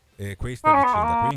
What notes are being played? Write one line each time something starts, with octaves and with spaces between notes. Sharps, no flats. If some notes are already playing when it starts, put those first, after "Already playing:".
D#4
C#4
B3
G#3
A#3